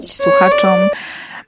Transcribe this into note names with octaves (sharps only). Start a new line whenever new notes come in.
C#5
D5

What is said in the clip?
słuchaczom,